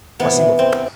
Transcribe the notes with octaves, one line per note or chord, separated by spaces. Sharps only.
C3 E3 B3
C4